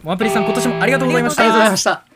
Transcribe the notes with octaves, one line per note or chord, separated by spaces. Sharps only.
E3 G4 E5 A#5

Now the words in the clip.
モアプリさん今年もありがとうございましありがとうございたました。